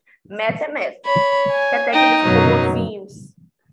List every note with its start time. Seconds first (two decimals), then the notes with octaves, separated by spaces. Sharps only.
1.05 C#5 B5
1.51 G#5
1.92 D#4 G5
2.23 F#2 B2 F#3